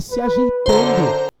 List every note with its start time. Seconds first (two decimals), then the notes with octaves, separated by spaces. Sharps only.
0.11 B4
0.66 F#2 D3 C5 A#5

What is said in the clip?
se ajeitando